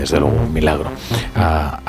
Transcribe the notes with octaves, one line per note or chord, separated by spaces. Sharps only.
C3
A2
A#2
C3
A#2
A2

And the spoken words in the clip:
desde luego un milagro a,